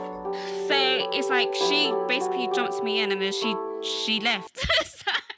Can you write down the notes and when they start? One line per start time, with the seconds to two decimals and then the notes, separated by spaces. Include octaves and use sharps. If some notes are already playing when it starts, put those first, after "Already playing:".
Already playing: F#3 B3 D4 F#4 A4
0.25 G4
0.70 A4 C#5
1.00 G4 B4
1.30 G4 B4
1.60 F#3 B3 E4 G4 B4
1.84 A4
1.91 G4
2.21 F#4
2.51 G4
3.42 A3 E4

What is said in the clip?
So it's like she basically jumped me in and then she she left.